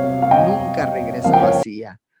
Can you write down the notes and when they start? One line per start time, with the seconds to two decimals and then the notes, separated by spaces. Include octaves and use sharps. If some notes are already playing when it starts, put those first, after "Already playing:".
Already playing: C3 C4 C#5 F5
0.22 F5
0.31 D#5 G5
1.24 C#3 F3 A#3 F5
1.33 G5
1.42 C#5 F5